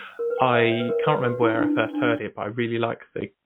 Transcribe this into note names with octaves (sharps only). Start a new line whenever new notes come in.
A#4
B4
G5
F#5
E5
D5
C#5
B4
A#4
B4
F#4
E4
C#4
D4
D4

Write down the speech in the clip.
I can't remember where I first heard it, but I really like the